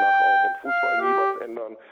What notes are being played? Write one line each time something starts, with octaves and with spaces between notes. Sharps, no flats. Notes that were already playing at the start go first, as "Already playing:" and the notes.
Already playing: G5
F5
G4